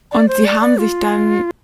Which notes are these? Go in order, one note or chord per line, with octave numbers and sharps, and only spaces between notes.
D5
C5
D5
D5
F4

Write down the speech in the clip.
Und sie haben sich dann